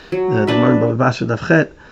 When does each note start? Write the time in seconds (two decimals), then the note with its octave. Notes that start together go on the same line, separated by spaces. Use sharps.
0.12 F#3
0.47 D4 B4 E5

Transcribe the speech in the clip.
The, the Gemara in Baba Basra Davchet